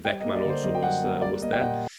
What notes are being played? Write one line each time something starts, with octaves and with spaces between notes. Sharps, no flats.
G3 G5
D#5
A#3
D5
D3
C5
F#2 D#5
G5
G3 F#5
A#3
G3 D5
A#3 D#5
G5
A#2 F#5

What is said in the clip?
Weckman also was was there.